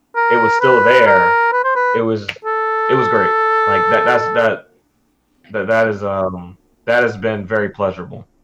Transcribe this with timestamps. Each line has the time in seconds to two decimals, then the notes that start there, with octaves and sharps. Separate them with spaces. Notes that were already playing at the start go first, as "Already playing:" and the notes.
0.15 A#4
0.61 B4
1.06 A#4
1.52 B4
1.64 C5
1.75 B4
2.45 A4